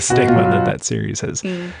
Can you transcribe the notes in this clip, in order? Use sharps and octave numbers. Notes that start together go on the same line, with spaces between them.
B2 F#4
F4
F#3
F4